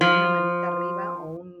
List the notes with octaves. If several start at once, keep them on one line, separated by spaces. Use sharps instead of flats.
F3